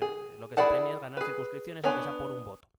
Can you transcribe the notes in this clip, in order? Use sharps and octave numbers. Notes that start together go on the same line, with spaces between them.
G#4
E4 G#4 D5 F#5 A5
G#4 B4
B3 D4 C#5 G#5